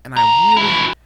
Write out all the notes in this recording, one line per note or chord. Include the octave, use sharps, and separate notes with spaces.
F2 A#5
E4 F#4